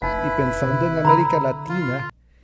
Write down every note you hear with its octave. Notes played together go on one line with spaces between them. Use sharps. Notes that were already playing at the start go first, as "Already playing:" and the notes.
F#1 D#4 E4 B4 F5
C3
D3 A#5 B5 E6
F4